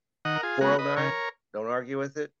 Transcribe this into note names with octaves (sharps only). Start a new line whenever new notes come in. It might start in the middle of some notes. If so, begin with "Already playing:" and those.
D#3 D#5 F#5
A#4
F4 G#4
G#3 B3 F#4 A#4
B4 D#5
C#3 A#4 C#5